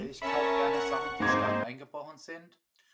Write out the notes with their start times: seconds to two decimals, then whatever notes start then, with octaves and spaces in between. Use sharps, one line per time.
0.22 C#4 A#4 E5 A5 B5 C#6
0.72 F#5 C#6 F#6
1.20 G#2 A#3 C4 D#4 C5 D6 G#6